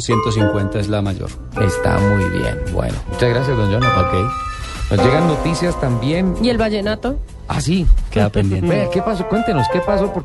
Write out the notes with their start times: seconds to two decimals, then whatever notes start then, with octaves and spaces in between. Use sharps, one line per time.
0.11 G4 A4 C6
0.39 D#4 C5 D#5
1.56 C#4 A4 B4
3.09 F3 B4
3.82 C4 D#6 A6 D7
4.98 C#3 F3 G#3 B3 C4 D4
8.67 F3
8.98 A#3
9.19 A3
9.33 F5
9.57 A5
9.70 C5
9.87 G3
10.03 F2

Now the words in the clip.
150, es la mayor. está muy bien. Bueno, muchas gracias, don Jonathan. Ok. Nos llegan noticias también. ¿Y el vallenato? Ah, sí. Queda pendiente. Vea, ¿qué pasó? Cuéntenos, ¿qué pasó? ¿Por